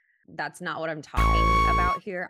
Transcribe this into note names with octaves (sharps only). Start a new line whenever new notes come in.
A1 C#6